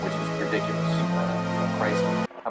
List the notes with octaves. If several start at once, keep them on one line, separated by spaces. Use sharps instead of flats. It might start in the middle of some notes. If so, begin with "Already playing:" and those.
Already playing: A2 E3 G#3 C#4 D#5 E5
D#5
A2 F3 A3 C4
A#4
B4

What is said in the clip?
which is ridiculous. Uh, you know, Christ, how